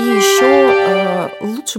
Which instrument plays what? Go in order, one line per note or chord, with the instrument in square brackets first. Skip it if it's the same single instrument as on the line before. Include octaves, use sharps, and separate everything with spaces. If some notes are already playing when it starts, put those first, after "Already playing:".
Already playing: [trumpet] G4
[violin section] G5 C6
F5 A5
D5 G5